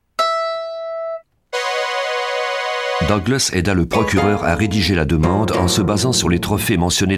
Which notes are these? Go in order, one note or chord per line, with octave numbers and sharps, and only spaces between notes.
E5
B4 C#5 D#5 F#5 C6
G#3 B4 C#5
B3 D#4 G#4 A4 F5
G2 F3 F#3
A2 F3 F#3 A#3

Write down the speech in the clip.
Douglas aida le procureur à rédiger la demande en se basant sur les trophées mentionnés